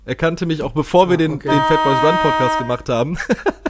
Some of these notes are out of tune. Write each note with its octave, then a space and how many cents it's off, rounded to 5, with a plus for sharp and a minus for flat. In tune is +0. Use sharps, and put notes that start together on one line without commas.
D#4 +15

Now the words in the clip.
Er kannte mich auch bevor wir ah, den, okay. den Fat Boys Run Podcast gemacht haben.